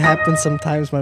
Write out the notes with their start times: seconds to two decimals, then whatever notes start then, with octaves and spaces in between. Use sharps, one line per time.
0.04 D#5 D#6 A#6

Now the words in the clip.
happens sometimes. My